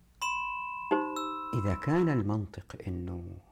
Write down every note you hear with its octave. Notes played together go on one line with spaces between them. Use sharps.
B5 C6 E7
D#4 G4 C5
E6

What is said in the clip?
إذا كان المنطق أنه